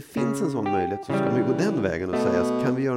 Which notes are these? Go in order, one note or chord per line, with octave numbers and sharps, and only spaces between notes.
C#3
G4
C#3 E3 G3
B2 A3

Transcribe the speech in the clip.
finns en sån möjlighet så ska man ju gå den vägen och säga, kan vi göra